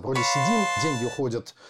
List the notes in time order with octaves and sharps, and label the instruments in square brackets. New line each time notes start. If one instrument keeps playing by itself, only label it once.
[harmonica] B4 A5 [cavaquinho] C#5 B5 [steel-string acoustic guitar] F5 [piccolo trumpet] C6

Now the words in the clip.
Вроде сидим, деньги уходят